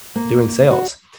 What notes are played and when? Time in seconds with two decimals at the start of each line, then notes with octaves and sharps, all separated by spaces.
0.16 A#3
0.71 F#4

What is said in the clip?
doing sales